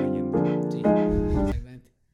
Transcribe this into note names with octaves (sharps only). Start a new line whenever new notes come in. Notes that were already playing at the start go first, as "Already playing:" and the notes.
Already playing: D3 G3 C4 F4 C5
D3 F3 A#3 D4 G#4
F3 G#3 D#4 G#4 D#5
G3 D4